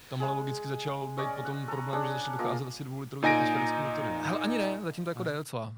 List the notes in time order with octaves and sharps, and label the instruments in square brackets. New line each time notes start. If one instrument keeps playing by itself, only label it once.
[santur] G#3 G#4
C#4 D5 D#5 C#6
F#5
A4 A#5
C#4 D4 G#4 F#5
A#3 F4 D#5
[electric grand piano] A#2 D#4 G#5 A#6 D7